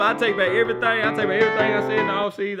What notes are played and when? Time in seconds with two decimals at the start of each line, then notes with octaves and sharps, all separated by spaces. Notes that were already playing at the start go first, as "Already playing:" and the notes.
Already playing: C4 E4
0.08 D3
0.28 C4 G4
0.46 B2
0.65 B2
0.85 B3
1.03 D3
1.21 D3
1.40 A3 A4
1.59 C3
1.78 C4
1.97 E3 B4